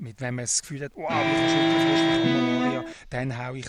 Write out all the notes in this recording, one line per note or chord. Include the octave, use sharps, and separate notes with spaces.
C#4 E4 G4
B3